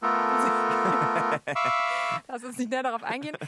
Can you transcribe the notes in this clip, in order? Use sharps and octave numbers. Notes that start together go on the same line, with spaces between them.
A3 B3 F4 A4 A#4
E5 F5 B5 C#6 D6 E6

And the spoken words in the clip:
Musik. Lass uns nicht näher darauf eingehen.